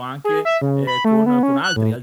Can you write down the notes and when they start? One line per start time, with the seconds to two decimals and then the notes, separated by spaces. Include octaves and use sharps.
0.24 G#4
0.45 E5
0.62 C#3
0.87 B5
1.05 A3
1.26 B3
1.43 C#4
1.63 F#6
1.76 A2